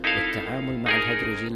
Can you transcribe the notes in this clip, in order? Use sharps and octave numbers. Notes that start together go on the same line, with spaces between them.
D#4 E4 A4 E5 F5
D#4 G#4 A#4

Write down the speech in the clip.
والتعامل مع الهيدروجين